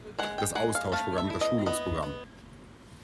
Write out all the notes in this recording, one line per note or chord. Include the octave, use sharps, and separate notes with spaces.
G#3 F#5
G5
G#3 F#5
F5
A3 F5
E5
E4
D#5
B3 D#5
B3